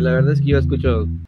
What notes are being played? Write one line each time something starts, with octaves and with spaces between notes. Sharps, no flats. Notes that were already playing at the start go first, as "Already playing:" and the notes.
Already playing: E2 E3
C#3
E2
E2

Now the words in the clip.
La verdad es que yo escucho